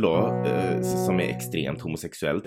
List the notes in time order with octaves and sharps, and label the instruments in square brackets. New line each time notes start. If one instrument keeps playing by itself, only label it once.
[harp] B2 [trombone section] F#3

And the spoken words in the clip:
då, eh, som är extremt homosexuellt